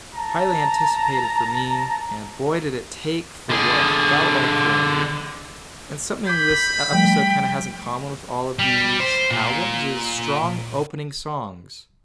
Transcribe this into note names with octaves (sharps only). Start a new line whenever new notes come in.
A5 A#5
D3 G#4
B5 D6 G6 G#6
F3 G3 A3 G5
G3
C5
A#2